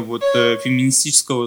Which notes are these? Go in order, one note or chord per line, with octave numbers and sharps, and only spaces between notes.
C#5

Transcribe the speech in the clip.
вот э, феминистического